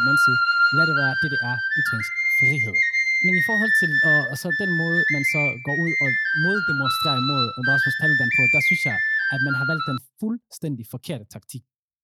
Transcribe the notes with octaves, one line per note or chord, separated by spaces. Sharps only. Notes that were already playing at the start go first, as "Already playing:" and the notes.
Already playing: F6
G6
G6
A6
F6
C7
C7
C7
A#6
C7
A#6
A6
A6
A6
C7
D7
A#6
C7
A6
G6
F6
E6
E6
G6
A6
A6
D7
C7
A6
G6
F6
E6